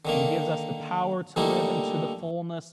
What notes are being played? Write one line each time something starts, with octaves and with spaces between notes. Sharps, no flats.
D3 D#3 A#3
A#2 D3 G3 A3 A#3 D#4